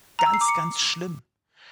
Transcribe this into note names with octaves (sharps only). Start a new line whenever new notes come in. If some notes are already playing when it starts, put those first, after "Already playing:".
A#5
E6
C7
D6
C#7